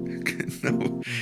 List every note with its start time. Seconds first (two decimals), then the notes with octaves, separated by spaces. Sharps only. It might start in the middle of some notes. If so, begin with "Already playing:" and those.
Already playing: C3 F3 A#3 F4
0.68 C3 F3 A#3 F4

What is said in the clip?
Genau.